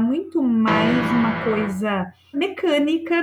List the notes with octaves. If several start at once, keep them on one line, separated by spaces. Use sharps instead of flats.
A#1 G2 E3 B5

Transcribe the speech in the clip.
muito mais uma coisa mecânica,